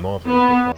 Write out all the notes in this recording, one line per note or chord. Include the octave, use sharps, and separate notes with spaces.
B3